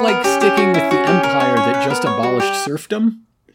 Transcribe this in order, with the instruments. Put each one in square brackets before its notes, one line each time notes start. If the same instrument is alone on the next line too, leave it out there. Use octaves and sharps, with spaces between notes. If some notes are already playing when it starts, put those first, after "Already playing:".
Already playing: [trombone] B3
[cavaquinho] A#4
[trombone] C#4 [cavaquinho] G4
[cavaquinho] G4
F#4
E4
F#4
G4
A#4
C#5
C#5
B4
[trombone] B3 [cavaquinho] A#4
[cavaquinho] C#5
[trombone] G3 [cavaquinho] F#4
[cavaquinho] G4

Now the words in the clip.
like sticking with the empire that just abolished serfdom.